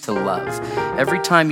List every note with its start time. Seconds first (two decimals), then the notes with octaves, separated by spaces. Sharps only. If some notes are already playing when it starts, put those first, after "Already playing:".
0.11 C5
0.16 C2 G4 A#4
0.31 C2
0.37 G4
0.47 A#2 F4 G#4
0.62 C2
0.70 G#4
0.77 D2 G4 A#4
0.92 F3
1.07 G4 A#4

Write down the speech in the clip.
to love, every time